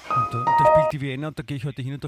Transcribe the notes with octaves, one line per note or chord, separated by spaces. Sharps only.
D#6
A#5
D#5